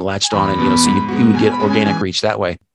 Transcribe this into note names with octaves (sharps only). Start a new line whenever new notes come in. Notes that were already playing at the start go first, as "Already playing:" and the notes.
G#5
E2 B5
B2 B3
G#2
G#3 B3 F#4
B2 G#5
B5
G#3 C#4
G#5
E3 G#5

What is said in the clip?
latched on and you know so you, you would get organic reach that way.